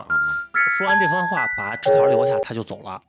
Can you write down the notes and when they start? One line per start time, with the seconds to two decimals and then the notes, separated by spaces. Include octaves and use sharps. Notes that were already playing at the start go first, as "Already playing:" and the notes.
0.10 F6
0.54 E6 F6 G#6 A6 B6 C#7
0.87 A5 G#6
1.37 F#6 B6
1.85 G#4 A#4 C#5 G5